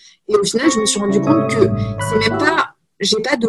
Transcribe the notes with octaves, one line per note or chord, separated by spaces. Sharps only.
C4 C#6 A#6
C#3 G3 E4
G#2 C3 A3 C#5 E5 D#6
A1 G2
G#1 C#5 B5 F#6
E4 F#4 G4 E5